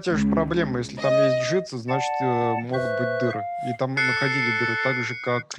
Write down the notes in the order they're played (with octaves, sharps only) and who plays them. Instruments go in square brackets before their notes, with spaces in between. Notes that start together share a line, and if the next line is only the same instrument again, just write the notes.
[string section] C#2
D#5
[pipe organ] D5 F#5 A5
B4 C5 E5 C#6 F#6
F5
[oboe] A4 [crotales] F#6 C7 C#7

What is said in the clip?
те же проблемы. Если там есть JIT, значит, э, могут быть дыры. И там находили дыры. Так же, как